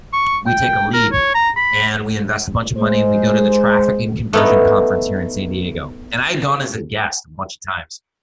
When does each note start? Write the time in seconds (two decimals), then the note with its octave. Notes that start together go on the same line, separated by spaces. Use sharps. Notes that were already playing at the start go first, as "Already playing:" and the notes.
0.13 C#6
0.47 G5
0.94 A#4
1.12 C#5
1.34 A#5
1.56 B5
2.79 G#3 C5
4.33 A3 B3 D#4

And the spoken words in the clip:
we take a leap and we invest a bunch of money and we go to the traffic and conversion conference here in San Diego. And I had gone as a guest a bunch of times.